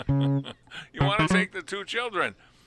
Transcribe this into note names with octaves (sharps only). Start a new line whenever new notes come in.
C#3
C#3
D#3
F#3